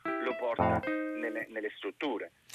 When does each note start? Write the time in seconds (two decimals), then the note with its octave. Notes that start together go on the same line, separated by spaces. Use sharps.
0.05 E4 G4
0.31 E5
0.59 F2 A2 F#4 F5
0.83 D#4 C5